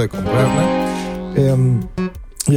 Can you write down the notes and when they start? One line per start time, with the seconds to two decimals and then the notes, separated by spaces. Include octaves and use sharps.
0.13 G3
0.26 G#3 C4 D#4 G#4
0.39 G#3
0.45 G3
0.64 F#3
1.98 F#3